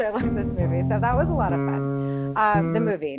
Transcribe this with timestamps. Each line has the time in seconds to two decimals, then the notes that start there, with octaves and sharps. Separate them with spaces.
0.20 D#1 G2 A#3 B3
0.58 F2 C3
1.09 A#1 D#2
1.49 C#3
2.54 E3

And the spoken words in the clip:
I love this movie. So that was a lot of fun. Um, the movie,